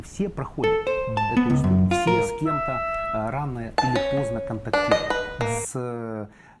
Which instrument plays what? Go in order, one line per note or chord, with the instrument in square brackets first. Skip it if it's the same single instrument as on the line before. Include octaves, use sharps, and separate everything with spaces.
[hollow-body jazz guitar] A4
C5
A5
B3
C#2
F#2
F4
A#4
[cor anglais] E5
[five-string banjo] A5
C#4
D4
D#5
B4
A#3